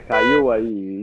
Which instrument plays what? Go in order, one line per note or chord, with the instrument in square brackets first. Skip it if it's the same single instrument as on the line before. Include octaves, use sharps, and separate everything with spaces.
[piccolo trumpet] B4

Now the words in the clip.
caiu aí